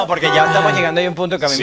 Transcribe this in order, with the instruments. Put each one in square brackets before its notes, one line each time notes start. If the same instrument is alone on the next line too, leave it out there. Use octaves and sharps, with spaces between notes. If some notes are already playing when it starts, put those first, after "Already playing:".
[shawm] F#4 [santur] G4 B4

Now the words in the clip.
no, porque ya estamos llegando a un punto que a mí Sí.